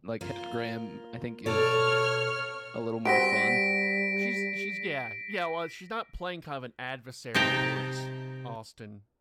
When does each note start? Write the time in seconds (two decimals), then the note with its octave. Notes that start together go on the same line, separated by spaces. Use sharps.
0.21 A#3 F4
1.46 B2 A4 C#5 D5 F6
3.05 G3 C4 F#4 G4 A#6 B6 D7
7.35 C3 D#4 G5 A5 A#5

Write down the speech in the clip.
like Heather Graham I think is a little more fun. She's she's yeah yeah. Well, she's not playing kind of an adversary towards Austin